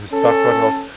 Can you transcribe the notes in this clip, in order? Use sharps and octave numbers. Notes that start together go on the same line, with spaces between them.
C#4 A4